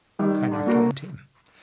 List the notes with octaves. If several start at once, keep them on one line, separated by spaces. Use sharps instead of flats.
D#3 G3
D3
A#3 F#4 A#4